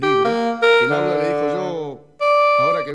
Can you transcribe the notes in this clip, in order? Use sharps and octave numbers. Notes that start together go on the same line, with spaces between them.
G4
A#3
A#4
D3
D5